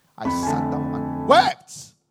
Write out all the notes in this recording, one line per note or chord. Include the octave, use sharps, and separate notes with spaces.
F2 B5
G#5
D3 A3 A5